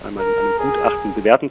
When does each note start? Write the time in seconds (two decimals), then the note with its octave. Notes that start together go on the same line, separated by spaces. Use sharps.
0.19 A#4
0.59 G#4